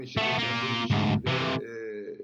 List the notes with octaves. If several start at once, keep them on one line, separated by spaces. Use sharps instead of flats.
A3 B3
A#3 F4
D2 G#2
C3 E3